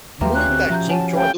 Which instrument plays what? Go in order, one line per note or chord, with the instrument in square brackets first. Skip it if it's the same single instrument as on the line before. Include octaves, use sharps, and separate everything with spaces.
[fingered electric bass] D#2 A3 [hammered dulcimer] F4 G4 [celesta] B4 E5 A#5
[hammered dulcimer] F#3 C#4 [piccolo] F#6
[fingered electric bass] D2 C4
[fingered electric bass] F3 [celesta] E5 A#5 G6
[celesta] C#5 F#5 G#5 [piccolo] A5
[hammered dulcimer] C#3 G3 A3 [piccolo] G5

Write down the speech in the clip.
muita gente ontem.